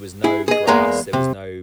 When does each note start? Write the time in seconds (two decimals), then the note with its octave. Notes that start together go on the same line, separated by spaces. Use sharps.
0.24 E4 G#4
0.48 G#4 D#5
0.67 E2 G#3 A#3 D#5 A#5
1.13 C3